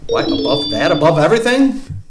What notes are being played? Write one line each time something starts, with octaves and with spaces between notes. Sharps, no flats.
A#4
E4
C#4
A4
D4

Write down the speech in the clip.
Why above that, above everything?